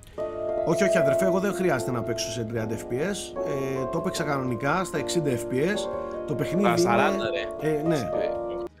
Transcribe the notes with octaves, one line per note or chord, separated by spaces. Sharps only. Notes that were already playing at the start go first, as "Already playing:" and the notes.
A3 D4 F4 D#5
F5
E5
D#5
A#3 C#4 F4 E5
E5
F5
A3 C4 E4
F3 G#3 B3 D4
F#3 A3 C#4 E4 C#5
C5
A#3 D4 F4
A#3 D4 F4
G3 A#3 D4 F4 C#5
C5
C#5
D#5
A3 D4 F4 D5
C#5
A#3 D4 F4
F5
D#5
F3 A#3 C#4 F4 D5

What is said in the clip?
Όχι, όχι, αδερφέ, εγώ δεν χρειάζεται να παίξω σε 30 FPS. Ε, το έπαιξα κανονικά στα 60 FPS. Το παιχνίδι. Στα 40, είναι... ρε. Ε, ναι. Ε,